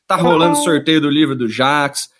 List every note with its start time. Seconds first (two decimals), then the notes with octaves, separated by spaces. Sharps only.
0.18 C#5
0.24 B3
0.30 A#4
0.36 B4
0.42 D4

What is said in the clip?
Tá rolando sorteio do livro do Jax.